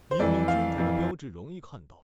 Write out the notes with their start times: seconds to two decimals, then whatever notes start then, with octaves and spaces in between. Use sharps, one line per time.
0.11 C5
0.19 F2 E3 D5
0.48 F5
0.78 F2 E3